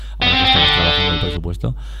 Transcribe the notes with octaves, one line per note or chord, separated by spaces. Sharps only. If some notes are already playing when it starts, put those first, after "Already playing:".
B3
C4
C4
D3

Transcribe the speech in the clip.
ahora que estamos trabajando el presupuesto